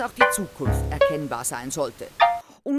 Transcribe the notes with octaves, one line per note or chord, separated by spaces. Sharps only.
B4 D5 G5 C6
C#2 G#2
C#5
F5 G5 A#5 D6 D#6 A6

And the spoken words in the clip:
auch die Zukunft erkennbar sein sollte. Und